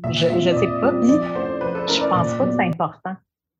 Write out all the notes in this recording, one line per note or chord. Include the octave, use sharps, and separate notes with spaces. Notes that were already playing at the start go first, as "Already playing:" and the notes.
A#2 E5
G3 C4 F4 E5
D5
A#2 D#5
G3 C4 F4
F3 D5
A3 C#4 E4 C5
F3 B4
A4
A3 C#4 E4 A#4
D5
A#2
F#3 B3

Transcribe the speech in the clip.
Je ne sais pas. Puis, je pense pas que c'est important.